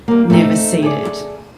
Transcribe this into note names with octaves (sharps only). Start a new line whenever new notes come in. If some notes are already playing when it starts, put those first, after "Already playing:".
G3 A#3
A3 C4 D#4 G4 A4
G#4 A4 D5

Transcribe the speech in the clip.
never ceded,